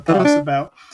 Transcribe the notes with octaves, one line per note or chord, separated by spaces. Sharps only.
E3
G3
F#3
D4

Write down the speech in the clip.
past about